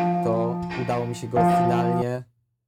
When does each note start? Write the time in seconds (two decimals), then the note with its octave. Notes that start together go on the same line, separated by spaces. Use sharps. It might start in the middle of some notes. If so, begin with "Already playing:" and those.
Already playing: F3
1.36 F3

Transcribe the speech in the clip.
to udało mi się go finalnie,